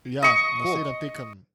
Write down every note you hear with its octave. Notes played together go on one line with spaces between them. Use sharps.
D#5 C#6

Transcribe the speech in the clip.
Ja, na sedem tekem.